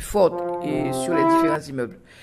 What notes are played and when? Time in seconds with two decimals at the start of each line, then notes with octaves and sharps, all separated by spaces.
0.30 F3
0.67 C3
1.11 E4